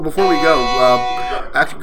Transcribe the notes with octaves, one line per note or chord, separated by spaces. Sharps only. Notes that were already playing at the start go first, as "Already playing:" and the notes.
F#4 B4